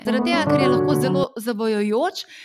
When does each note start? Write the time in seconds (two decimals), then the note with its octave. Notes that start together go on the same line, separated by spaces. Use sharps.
0.07 A3
0.19 B3
0.32 G2 C#4
0.47 D3 D4
0.60 C#4 F#4
0.76 D3
0.90 D3
1.04 F#3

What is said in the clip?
Zaradi tega, ker je lahko zelo zavojojoč,